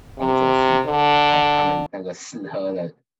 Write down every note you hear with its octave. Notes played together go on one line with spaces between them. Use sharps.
C3
D3